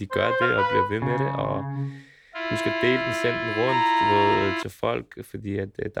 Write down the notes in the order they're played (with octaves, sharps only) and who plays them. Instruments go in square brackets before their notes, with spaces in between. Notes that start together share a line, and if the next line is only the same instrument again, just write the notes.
[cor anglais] C5
C5
F5
B4
[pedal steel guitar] C#3
[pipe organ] E4 F4
[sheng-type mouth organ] A#5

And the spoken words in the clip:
de gør det og bliver ved med det, og husk at dele den, send den rundt du ved, til folk, fordi at, uh, der